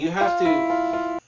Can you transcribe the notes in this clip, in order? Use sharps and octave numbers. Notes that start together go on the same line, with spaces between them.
F4
E4
F4
F4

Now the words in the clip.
You have to.